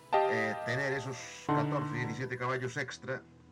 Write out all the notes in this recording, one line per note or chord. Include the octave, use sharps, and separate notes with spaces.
G4 D#5 F5 G5 A5
D3 D#4 F#5 A5 C6